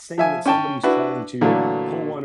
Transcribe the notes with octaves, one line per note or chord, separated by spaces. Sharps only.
F3 E5 G#5
C#4 C#5 G5 A5
D4 E4 F#4 B4
A#2 D3 E3 F#3 A3